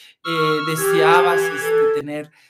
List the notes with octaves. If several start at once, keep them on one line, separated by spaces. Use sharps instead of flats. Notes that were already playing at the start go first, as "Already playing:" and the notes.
C#6 E6 F6
E3 G4 G#6
A4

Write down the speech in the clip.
eh, deseabas este, tener